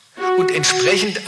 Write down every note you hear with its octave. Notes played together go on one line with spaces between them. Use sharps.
F#4
F#4